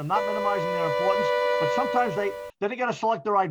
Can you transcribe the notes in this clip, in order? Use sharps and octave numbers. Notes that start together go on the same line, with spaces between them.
B4 D5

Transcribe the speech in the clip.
I'm not minimizing their importance, but sometimes they then they got to select the right